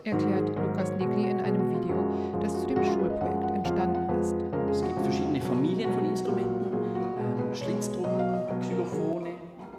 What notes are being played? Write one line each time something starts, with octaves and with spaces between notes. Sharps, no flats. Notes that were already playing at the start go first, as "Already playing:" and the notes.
G#2 D#3 F#3 F#4
G#4
G#2 D#3 F#3 A#4
C#5
B2 G#3 F#4
F#4
B2 G#3 G#4
F#4
F4
F#2 F3 G#3 F#4
F#2 F3 G#3
F#4
G#4
F#2 F3 G#3 F#4
F4
B4
D#5
F#2 F3 G#3 F#5
F#5
F2 F3 G#3 F5
F#5
F#5
F2 F3 G#3 B4
F2 C#3 G#3 A#4
G#4
F#4
F2 C#3 G#3
B2 F#3
B2 F#3 F#4
A#2 F#3
A#2 F#3 G#4
F#4
B2 G#3
B4
B2 G#3 C#5
B2 F#3 D#5
F5
D#5
B2 F#3
A#4
D#3 F#3 G#4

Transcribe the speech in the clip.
Erklärt Lukas Nigli in einem Video, das zu dem Schulprojekt entstanden ist. Es gibt verschiedene Familien von Instrumenten, ähm, Schlitztrommeln, Xylophone,